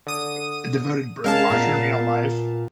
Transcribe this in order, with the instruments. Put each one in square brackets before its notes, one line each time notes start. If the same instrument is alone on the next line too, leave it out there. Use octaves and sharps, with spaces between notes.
[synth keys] D3 D#6 D#7
[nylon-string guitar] G#3 C#4 [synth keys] A#4 F5 A5
[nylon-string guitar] A#2 B3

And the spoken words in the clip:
a devoted bird watcher in real life.